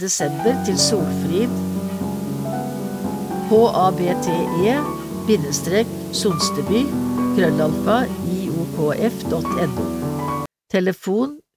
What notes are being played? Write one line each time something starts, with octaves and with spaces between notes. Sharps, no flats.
E3 F#5
G5
F#2
C#3
D5
F#2
E3
F#2
G3
C#2
C#3
E5
B3 F#5
G3
C#2
F#3 G5
D2
D3
B3 G5
A5
F#3
B5
D2
D6
E3 C#6
F#2
C#3
F#2
E3
F#2
D6
G3 C#6
E2
B2
B3 C#6
G3
E2
F#3
E2
C#3
A3
F#3
E2
C#6
F#3 D6
E2
D3
B5
C#6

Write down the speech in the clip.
desember til Solfrid habte bindestrek Sonsteby krøllalfa iokf.no Telefon